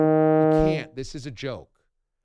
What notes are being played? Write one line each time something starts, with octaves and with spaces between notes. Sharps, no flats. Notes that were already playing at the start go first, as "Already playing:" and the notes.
Already playing: D#3